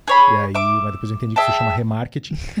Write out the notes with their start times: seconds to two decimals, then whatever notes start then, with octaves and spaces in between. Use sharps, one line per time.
0.08 G#4 C#5 B5
0.54 E5 D6
1.36 G#4 E5 G5 A5